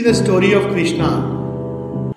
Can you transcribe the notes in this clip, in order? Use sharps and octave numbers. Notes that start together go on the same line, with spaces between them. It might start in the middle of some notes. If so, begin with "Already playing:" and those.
E2 C3 G3
E2 C3 G3
C3 G3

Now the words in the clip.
the story of Krishna.